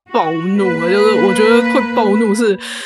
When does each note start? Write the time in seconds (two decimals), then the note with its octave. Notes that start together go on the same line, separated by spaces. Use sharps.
0.10 F#4
0.58 A#3 B4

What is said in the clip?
暴怒了，就是我觉得会暴怒是，